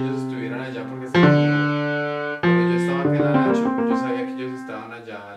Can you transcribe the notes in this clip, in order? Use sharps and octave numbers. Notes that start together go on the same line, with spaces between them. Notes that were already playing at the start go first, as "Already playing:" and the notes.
Already playing: C3
F3
D3
F3
D3
D3
C4
G3
A#3
C4
A#3
C4